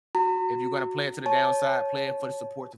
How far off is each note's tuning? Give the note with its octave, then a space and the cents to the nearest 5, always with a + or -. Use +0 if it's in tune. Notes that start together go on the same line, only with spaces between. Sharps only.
F#4 +0 A#5 -40
C#5 +0 A5 -20